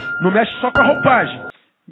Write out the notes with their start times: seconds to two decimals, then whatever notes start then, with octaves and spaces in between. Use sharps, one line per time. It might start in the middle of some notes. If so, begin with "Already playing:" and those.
Already playing: F6
0.75 F6